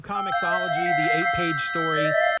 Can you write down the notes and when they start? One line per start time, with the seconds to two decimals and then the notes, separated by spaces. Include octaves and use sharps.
0.15 G5 E6
0.32 F5 G6
0.50 E5 E6
0.68 F5 G6
0.76 F#5
0.84 F5 B6
1.04 G6
1.22 E6
1.41 G6
1.58 E6
1.76 E6
1.94 D5 A6
2.05 D#5
2.12 E5 A6
2.21 F5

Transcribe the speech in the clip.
Comixology, the eight page story